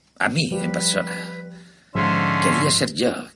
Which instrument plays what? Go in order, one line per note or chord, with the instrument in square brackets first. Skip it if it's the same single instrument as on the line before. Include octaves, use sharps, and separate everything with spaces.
[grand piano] F3 G3 [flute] B4
[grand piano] G#2 F3 [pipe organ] D3 C#4 E5 [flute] C6